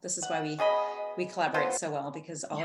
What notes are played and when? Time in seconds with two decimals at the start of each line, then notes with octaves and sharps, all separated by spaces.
0.23 F#5
0.59 B2 G#4 D#5 B5
1.54 B3 F4 A4 C5